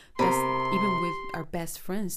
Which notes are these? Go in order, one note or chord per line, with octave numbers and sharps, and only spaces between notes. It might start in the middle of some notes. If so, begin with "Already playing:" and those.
C3 A#4 B5 C6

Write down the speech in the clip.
That's even with our best friends.